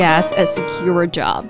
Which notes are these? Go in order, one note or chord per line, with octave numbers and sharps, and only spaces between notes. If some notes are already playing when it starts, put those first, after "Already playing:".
D#4
A2
D5
D3 A#4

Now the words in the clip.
Yes, a secure job.